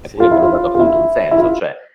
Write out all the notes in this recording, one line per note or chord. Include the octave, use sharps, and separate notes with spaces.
F4
E4
F4
F4
E4
E4
F4